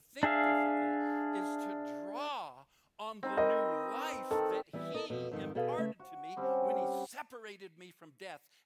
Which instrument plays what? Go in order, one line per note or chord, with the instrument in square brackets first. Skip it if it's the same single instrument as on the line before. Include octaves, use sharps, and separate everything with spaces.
[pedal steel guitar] D4 G#4 E5 F5
[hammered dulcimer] C4 D#4 B4
[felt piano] A#4 D#5
[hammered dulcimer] D#3 [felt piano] A4
[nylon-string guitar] E3 G3 B3 E4 B4
A4 A#4 D#5
F2 B2
F2 G#2 D#3
B2 G#4 A4 B4 F5
C#3 A3 E5
[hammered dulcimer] F#4
G3 C4 C#4 F#4